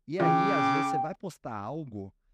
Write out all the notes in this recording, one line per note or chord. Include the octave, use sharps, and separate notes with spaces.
C#3 E3 F4 G5 D6